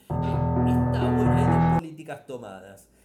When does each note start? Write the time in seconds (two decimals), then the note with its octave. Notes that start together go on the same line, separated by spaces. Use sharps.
0.10 E1
0.33 E1
0.56 B2
0.79 E2
1.02 B2
1.25 E1
1.48 E3